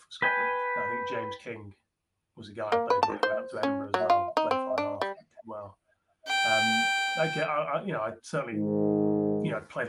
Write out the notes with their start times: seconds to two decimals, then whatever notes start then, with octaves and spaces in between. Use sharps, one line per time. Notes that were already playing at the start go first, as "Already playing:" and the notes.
0.22 B4 G5 G#5
2.72 A#3
2.90 B4
3.03 A5
3.23 C5
3.63 C#4
3.94 F#3
4.10 F4
4.37 D#4
4.51 C4
4.78 D4
5.01 G3
6.28 G5
8.53 G#2 D#3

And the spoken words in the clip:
for Scotland. I think James King was a guy I played with. Went up to Edinburgh as well, played fly half well. Um, I I, I, you know, I certainly, you know, I played